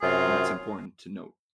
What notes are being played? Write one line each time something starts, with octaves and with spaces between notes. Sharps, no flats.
F#2 C3 F4 G#4